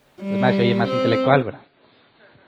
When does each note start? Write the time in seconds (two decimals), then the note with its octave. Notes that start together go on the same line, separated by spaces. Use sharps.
0.22 G3
0.88 C4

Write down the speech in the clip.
Es más, se oye más intelectual, ¿verdad?